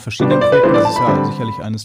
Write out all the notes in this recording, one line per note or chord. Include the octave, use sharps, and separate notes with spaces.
B2 G3 D4
C5
D5
B4
E3 G3 B3 D4 C5
D5
A5
B5
D3 G3 C4